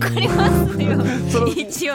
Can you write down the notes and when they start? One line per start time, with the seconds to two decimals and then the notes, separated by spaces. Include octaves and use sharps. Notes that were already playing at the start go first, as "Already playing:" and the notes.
Already playing: A#2
0.25 D#2 C#3 E3 G3 F4
0.66 G#2 E3 G3
1.06 F2 C#3 F3